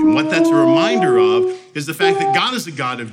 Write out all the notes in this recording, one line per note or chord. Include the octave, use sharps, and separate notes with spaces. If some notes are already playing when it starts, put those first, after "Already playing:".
Already playing: D#4
E4
F#4
G4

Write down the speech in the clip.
And what that's a reminder of is the fact that God is a God of